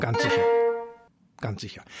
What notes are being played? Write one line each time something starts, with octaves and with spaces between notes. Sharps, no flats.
A#4
D4
C#4
A#3